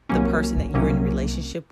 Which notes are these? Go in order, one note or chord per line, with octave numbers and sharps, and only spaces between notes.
C2 C3 F#3 A#3 C#4
C2 C3 F#3 A#3 C#4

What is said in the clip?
the person that you're in relationship